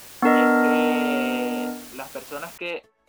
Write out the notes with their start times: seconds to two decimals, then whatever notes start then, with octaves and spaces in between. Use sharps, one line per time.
0.22 B3 D4 A#4 D#5